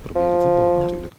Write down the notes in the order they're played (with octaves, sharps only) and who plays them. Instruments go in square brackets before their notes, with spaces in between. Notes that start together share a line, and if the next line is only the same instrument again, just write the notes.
[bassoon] F3